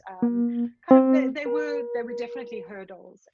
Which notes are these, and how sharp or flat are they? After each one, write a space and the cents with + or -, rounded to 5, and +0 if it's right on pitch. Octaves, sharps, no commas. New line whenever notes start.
A#3 +35
C4 +5
A#4 +40